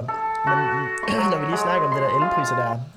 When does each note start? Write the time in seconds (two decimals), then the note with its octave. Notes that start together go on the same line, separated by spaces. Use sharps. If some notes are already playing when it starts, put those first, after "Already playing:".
0.08 A4
0.47 F#4
1.03 C#6
1.18 F#3
1.52 G#3
1.92 C6
2.21 F4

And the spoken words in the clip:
altså, men når vi lige snakker om det der elpriser der,